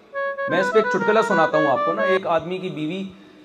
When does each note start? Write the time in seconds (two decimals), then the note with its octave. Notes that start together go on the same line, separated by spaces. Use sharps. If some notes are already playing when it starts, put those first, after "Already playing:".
0.15 C#5
0.37 C#5
0.50 C5
0.61 B4
0.73 E5
0.84 B4
1.00 A#4
1.15 A#4
1.30 B4
1.53 C#5
1.75 D5
1.99 C#5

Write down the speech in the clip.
میں اس پہ ایک چٹکلا سناتا ہوں آپ کو نا ایک آدمی کی بیوی